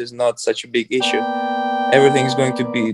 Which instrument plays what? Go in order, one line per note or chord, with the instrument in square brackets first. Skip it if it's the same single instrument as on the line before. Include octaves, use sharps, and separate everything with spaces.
[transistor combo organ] A#3 B3 D5 [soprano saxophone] G5